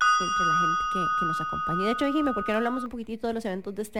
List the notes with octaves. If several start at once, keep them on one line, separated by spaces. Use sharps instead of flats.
D#6 F#6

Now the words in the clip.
entre la gente que, nos acompaña. Y de hecho, dijime, ¿por qué no hablamos un poquitito de los eventos de este